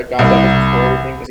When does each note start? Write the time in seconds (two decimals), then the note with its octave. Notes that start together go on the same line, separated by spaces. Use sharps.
0.19 C2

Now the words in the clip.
a God that was before everything because